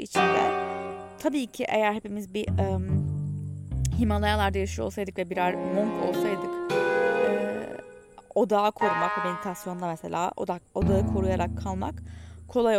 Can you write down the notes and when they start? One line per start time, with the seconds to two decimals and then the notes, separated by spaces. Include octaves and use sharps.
0.15 F#2 G4 D#5 F#5
2.47 F1 F#2
2.89 G2 D3
3.71 C2
3.93 E2
5.32 F3 G#3 C#4
6.14 F4
6.70 C#3 G3 A#3 G#4 B4
8.81 G#3 D#5 G#5 A#5
10.82 E2 A2